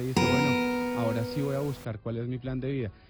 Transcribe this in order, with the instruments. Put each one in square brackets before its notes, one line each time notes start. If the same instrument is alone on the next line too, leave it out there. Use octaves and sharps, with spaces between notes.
[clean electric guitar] B3 [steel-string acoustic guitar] A#4